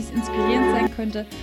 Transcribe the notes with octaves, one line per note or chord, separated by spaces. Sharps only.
G#3 C#4 F#4 A4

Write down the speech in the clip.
es inspirierend sein könnte.